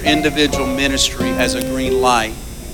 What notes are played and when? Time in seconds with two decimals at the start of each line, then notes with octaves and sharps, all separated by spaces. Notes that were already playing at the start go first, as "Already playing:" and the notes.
0.06 F5
0.53 C#5
1.20 C4
1.86 G4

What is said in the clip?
individual ministry as a green light